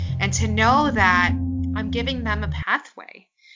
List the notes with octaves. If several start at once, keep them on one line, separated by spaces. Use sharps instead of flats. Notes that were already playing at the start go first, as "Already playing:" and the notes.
Already playing: F2
C3
F2
F2 A#3
A3
B3
F2 A#3
B3
F2 C4
F2
D#2
D#2
D3